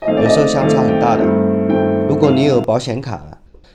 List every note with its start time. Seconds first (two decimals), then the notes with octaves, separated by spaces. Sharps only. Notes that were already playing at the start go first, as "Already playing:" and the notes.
0.02 D#5
0.07 D#2 D#3 A3 C4 F5
0.17 D5
0.26 D#5
0.61 D#2 D#3 A3 C4 F5
0.88 G5
1.15 G2 D#3 A3 C4 A#5
1.68 G2 D#3 A3 C4 G5
2.22 C2 C3 D#3 F5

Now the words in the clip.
有时候相差很大的。如果你有保险卡，